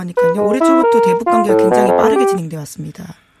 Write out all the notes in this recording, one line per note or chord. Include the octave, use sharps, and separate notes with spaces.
B4
G#3
E4
A#4
F4
A2
B2
F2
A3
G4